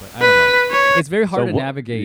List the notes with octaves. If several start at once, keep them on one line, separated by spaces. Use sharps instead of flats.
B4
C#5